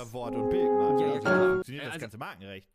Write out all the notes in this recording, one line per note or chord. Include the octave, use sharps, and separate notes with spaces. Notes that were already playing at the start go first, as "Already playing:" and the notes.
B3 C4 G#4
F#3 C#5 F6